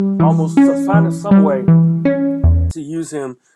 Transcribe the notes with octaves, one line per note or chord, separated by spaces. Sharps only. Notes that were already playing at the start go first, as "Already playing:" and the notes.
Already playing: G3
E3
C#4
E3
G3
E3
C#4
E2